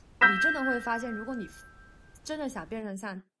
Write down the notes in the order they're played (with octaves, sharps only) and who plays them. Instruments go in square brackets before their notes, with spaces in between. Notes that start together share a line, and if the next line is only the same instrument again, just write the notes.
[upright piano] E6 G6 A#6 B6 E7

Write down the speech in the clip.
你真的会发现，如果你真的想变成像